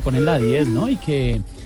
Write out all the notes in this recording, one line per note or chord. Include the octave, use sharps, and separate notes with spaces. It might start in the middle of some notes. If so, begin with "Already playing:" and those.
A#4
A4
D4
E4